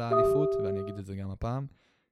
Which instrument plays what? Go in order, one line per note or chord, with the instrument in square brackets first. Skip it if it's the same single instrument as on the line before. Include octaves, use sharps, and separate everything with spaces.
[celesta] G4 E5 D#6